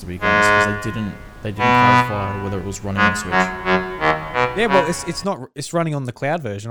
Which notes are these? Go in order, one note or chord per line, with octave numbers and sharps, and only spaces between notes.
G#2 G#3
B2 B3
G#2 G#3
F#2 F#3
F#2 F#3
D#2 D#3
B2
C#3